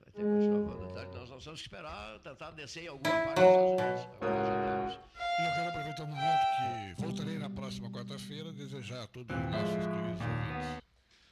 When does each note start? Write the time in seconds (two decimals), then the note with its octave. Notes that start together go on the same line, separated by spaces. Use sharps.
0.16 G#3
0.64 F#2
3.05 E4
3.36 F#3
3.78 B2
4.21 C#2 A2 F#4 A#4 C#5 D#6
5.16 F5
6.16 E5 G5
6.98 B2 G3
9.30 D#2 A#2 E3 C4
9.53 A2 F3 G#3 E5
10.20 D#2 A#2
10.50 B3